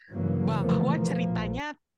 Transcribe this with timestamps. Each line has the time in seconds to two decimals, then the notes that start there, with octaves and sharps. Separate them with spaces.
0.10 G2 C#3 E3 F#3 A#3
0.56 E2 C3 E3 F3 A3 A#3
0.89 B2 F3 A#3
1.24 A#1